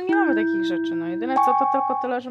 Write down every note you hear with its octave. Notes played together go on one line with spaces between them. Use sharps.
E4 G6
G5 G#5 C#6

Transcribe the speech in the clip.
nie mamy takich rzeczy. No jedyne co, to tylko tyle, że